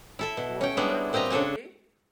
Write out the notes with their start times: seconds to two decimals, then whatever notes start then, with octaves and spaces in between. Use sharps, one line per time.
0.19 E4 A4 E5
0.37 B2
0.61 C#4 G5
0.77 G3 G#3 B3 D4 E4
1.13 A#2 C4 G4 D#5 A#5
1.30 C#3 D4 A4 F#5 G#5